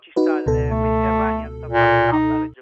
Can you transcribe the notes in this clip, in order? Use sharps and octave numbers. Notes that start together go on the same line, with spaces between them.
D#4 F#4 B4
C#2 B2 A4
A3
A#2
D#4